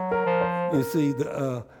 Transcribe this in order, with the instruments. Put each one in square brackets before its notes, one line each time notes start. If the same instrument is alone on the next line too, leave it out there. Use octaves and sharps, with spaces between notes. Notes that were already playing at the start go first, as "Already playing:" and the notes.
Already playing: [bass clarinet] F#3
[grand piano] A#4
[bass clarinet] F3
[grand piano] C5
A#4